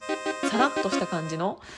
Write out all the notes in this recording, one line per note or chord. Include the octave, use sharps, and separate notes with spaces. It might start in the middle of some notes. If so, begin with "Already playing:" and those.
Already playing: C5 D#5
D#4 G4
D#4 G4
C#4 F4
G#4
D#4 G4
D#4 G4
C#4 F4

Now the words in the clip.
さらっとした感じの、